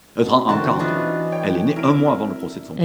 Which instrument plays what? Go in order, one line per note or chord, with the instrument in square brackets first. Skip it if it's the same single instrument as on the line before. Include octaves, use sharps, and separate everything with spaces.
[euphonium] B2 [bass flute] C#4
[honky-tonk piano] D3 E3 A#4 [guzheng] C4 F#4 A5 [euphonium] E4
[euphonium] E3 [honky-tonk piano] F#3 F4 [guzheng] B3 D4 F#4 [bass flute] D#5
[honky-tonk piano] C#5 G5
[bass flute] C4 [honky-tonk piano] E4 D7 [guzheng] A#4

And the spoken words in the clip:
en 40, pardon. Elle est née un mois avant le procès de son père.